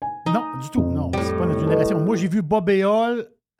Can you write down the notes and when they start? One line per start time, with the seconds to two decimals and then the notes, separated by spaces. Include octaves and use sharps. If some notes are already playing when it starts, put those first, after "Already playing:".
0.02 G#5
0.26 D#4
0.77 F2
1.13 A2 G3
1.67 A4 B4 D#5